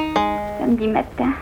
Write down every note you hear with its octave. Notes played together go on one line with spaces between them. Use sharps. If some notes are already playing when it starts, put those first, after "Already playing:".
Already playing: D#4
G#3